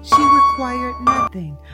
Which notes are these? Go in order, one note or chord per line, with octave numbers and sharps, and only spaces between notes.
C#6
D6